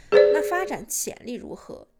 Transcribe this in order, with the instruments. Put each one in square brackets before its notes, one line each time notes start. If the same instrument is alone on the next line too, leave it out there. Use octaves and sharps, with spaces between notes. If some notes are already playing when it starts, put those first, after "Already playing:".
[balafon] G#4 B4 C5 D5